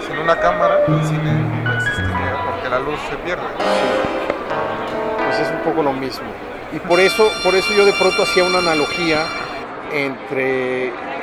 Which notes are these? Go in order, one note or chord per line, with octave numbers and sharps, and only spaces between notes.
A#6
D#5
D5
D#3
A#2
F#6
G#6
F#2
B5
G3 G#3 B3 D4 E4 G#4 C5 D#5
A2 D#3
A3 D#4
B3 E4 G4
D6 F6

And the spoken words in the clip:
Sin una cámara el cine no existiría porque la luz se pierde. Sí. Pues es un poco lo mismo. Y por eso, por eso yo de pronto hacía una analogía entre